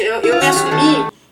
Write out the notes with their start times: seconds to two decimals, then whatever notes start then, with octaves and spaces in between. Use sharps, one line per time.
0.23 E4
0.32 F4
0.41 D#3 F#4
0.56 F#3 G4
0.66 G#4
0.71 D#3 A4
0.87 A3